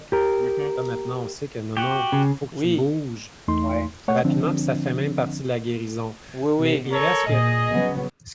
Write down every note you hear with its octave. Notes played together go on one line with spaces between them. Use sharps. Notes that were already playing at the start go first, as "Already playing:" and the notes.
G4 A#4
F#4 G4
C#3
E2 A3 D#4 C6
A3 C#5 F#5
D3 F3 C4 D4
A4 A#4 C#5
A#2 G#4 D#5
C#3 F#3 B3